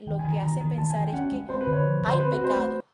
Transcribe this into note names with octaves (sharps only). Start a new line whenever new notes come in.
D#3 G5
G#5
D#3
A#5
D#3 A#5
D#3
D#3 A5
G#5
D#3
G5
C#4 F#5
G#3
C4 C5
B4
D3
C#5
F3
D3
C5
C4 B4
F#4
C4
C5
A3